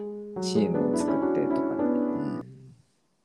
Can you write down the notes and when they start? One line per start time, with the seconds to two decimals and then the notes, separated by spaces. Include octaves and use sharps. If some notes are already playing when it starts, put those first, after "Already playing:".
Already playing: G#3
0.36 F#3
0.56 G#3
0.74 B3 D4
0.94 E4
1.00 D4
1.08 C#4 E4
1.22 D4 F#4
1.50 C#4 E4
1.79 B3 D4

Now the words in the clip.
チームを作ってとかっていう。うん、